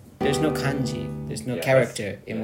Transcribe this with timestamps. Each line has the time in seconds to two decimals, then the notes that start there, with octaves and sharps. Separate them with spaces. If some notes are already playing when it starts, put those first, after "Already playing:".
0.21 D2 B3 E4 G4